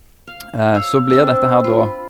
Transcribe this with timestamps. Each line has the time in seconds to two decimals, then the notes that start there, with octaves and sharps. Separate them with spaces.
0.27 F5
0.74 C#5 F5 E6
1.10 C4 D4
1.64 F4 B5